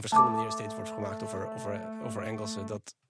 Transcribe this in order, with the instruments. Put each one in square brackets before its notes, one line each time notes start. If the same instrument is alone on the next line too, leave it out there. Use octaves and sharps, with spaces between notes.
[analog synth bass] A3 [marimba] A5 D6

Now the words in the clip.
verschillende manieren steeds wordt gemaakt over, over, over Engelsen. Dat